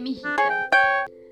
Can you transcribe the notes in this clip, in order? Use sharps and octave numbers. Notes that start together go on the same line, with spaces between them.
D4
G#4 C#5
G5
C#5 G5